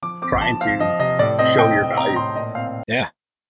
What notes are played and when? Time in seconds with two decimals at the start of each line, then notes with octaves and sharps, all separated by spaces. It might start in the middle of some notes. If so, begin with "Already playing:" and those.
0.02 F3 D6
0.22 C4 D6
0.41 F3 A5
0.61 C4 F5
0.80 F3 D#5
0.99 C3 D#5
1.19 A2 D5
1.39 C4 D#5
1.58 A2 G5
1.78 A2
1.97 C4 A#5
2.16 A2 C6
2.35 A#2 D#5
2.55 C4 F5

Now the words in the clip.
trying to show your value. Yeah.